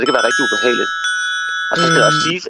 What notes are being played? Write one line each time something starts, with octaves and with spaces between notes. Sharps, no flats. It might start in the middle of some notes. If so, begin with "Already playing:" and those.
E6
F#6
G#6
F#6
E6
F#6
E6